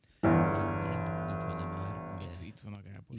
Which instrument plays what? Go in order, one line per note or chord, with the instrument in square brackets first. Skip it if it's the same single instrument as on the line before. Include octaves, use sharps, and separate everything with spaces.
[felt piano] G1 E2 E3